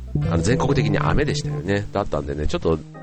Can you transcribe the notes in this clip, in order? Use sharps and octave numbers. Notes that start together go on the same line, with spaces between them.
D3
G2 E3
E3
D3
D3
G2
D3